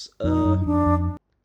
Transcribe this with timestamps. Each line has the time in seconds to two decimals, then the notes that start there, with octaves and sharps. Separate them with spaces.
0.24 F2 D#4
0.45 F#2
0.61 D#4
0.65 F2 D4
0.86 F2